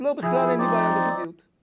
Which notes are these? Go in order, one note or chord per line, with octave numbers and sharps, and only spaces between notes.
F3 E4 G#4
C4 D#4 D5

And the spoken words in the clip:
לא, בכלל אין לי בעיה בזוגיות.